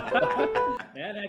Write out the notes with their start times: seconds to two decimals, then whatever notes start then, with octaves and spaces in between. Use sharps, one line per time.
0.11 C5
0.22 B4
0.39 A4
0.55 B4